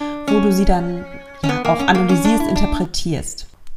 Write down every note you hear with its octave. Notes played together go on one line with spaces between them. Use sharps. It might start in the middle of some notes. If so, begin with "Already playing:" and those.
Already playing: D4
C#4
C#4
B3
A#3
C#4
A#3
C#4
D4
E4
D4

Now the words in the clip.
wo du sie dann ja auch analysierst, interpretierst.